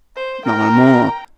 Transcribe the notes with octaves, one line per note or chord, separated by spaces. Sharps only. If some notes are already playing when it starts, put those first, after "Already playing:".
C5
A#4 G5 A#5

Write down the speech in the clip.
normalement,